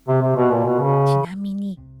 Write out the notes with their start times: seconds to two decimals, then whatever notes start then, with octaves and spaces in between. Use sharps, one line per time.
0.08 C3
0.21 C3
0.36 B2
0.51 A#2
0.65 B2
0.79 C#3